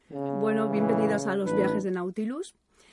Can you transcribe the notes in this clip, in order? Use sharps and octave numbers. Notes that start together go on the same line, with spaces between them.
C#3
A2 E3
A1 D4 B4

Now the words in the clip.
Bueno, bienvenidos a los viajes de Nautilus.